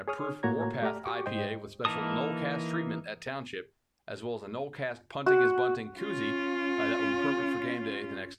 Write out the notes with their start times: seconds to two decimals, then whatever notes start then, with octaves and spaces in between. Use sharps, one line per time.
0.08 G#4 C#5 D#6 F6
0.43 A2 A#3 F#4 C#5 A#5 G#6
0.82 A3 G4 D5 A#5 F6
1.05 F#4 G4 C#6 D6
1.26 G#2 C5 D#5 G5
1.85 E3 A#3 D#4 A5 D#6
5.26 F#4
5.96 C#4 F4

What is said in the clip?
a proof Warpath IPA with special Nolecast treatment at Township, as well as a Nolecast Punting is Bunting koozie uh, that will be perfect for game day the next